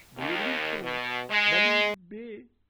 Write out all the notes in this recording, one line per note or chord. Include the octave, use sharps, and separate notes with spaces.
D#2
B2
G#3